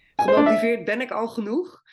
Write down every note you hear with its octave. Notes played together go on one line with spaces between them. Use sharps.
G#5
C5
D4
E5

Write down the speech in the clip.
gemotiveerd ben ik al genoeg.